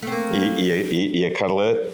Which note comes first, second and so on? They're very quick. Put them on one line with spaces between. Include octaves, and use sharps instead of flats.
A3 C4 A#3